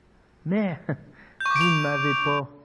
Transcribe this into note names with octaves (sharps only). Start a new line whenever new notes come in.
G6
C#6
D6
D7
F7